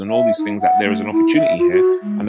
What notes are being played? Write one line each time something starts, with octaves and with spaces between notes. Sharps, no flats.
E5
D#4
F#5
A3
E4
E5
F4
F#4
G#3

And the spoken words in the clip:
and all these things that there is an opportunity here. And